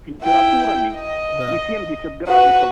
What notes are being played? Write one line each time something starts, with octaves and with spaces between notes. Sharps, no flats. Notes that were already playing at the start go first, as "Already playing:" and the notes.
E4 G5
D#5
F#4 B4